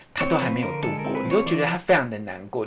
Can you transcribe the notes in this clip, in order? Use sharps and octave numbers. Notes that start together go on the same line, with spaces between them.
C4 C#5
F3 B4
D3 A#4
G#3 A4
A#4
C4
B4
F3
C#5
E3 D5